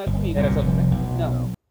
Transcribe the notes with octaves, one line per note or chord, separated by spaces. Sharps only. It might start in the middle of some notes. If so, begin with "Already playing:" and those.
G1
C2 F#2 A#2
F1
B1